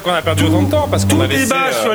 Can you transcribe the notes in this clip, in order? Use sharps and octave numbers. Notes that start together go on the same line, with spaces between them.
G2
F2
G2